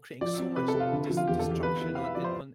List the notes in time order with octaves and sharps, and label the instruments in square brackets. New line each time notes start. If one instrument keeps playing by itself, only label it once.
[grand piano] F3 [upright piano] D5
[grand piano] C4
[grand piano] C3 [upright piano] B4
[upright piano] A4
[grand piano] C3
[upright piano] F4
[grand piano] D3
F3
[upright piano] F4
[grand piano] E2 [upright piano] G4
[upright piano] A4
[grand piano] E2
[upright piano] G4
[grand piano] B3 [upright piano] B4
[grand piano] E4
[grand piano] G4 [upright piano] F5
[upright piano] E5
[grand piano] F3 [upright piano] D5
[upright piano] C5